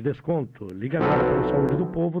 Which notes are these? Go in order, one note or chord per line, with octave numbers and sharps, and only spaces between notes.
B1 F3 F#3 C4 A4 B4